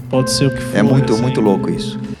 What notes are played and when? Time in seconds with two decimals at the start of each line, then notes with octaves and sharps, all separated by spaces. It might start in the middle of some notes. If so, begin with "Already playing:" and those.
Already playing: B2
0.13 A3 C5
0.34 B2
0.55 B2
0.76 A3
0.97 C3 A4
1.18 C3
1.39 G#3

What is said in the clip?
pode ser o que for. É muito, assim. muito louco isso.